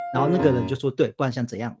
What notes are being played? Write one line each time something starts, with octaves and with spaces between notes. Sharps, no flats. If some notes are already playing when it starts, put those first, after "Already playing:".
Already playing: F5
C#3 F3
F#2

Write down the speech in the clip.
然后那个人就说：“对，不然想怎样？